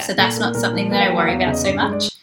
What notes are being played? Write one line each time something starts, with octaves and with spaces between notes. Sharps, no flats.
A#2 A4
A#3
A#2 A#4
F3
A#3 B4
F5
F#3 G5
F#5
E2 F5
E5
C#3
D#5
G2 D5
G#3
D5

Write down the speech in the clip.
So that's not something that I worry about so much.